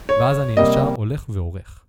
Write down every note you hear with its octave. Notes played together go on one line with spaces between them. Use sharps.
C#5
C3 G3 A#3 D#5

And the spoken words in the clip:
ואז אני ישר הולך ועורך.